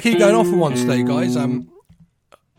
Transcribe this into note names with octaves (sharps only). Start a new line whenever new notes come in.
F3
B2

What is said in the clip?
keep going off on one today guys um